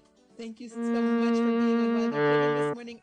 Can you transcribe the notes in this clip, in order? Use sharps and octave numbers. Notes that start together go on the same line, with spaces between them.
A#3
D3